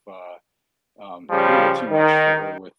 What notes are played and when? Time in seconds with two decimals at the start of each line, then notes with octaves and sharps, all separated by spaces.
1.30 C#3 F3 G3
1.91 D#3